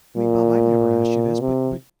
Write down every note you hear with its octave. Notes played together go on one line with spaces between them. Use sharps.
A#2
C3